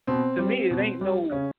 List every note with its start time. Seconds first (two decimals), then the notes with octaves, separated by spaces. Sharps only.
0.07 B2 C4
0.38 G3
0.71 B2
1.01 G3
1.32 C#3 C#4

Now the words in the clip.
to me, it ain't no